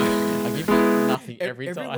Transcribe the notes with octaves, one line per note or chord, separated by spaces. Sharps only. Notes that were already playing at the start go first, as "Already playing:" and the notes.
Already playing: G#3 B3 E4
G#3 B3 E4